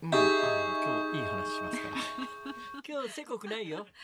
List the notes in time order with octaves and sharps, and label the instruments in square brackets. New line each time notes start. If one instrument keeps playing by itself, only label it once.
[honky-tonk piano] D#4 [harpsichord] G4 [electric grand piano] G#4 E5 [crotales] C#6 G6